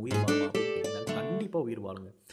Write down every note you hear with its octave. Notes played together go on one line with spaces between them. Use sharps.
G#2 G#4
D4 D#4 A4
G4 A4 D5 A5
D5
D3 A3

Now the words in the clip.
உயிர் வாழுமா? அப்படின்னு கேட்டிங்கன்னா கண்டிப்பாக உயிர் வாழுங்க.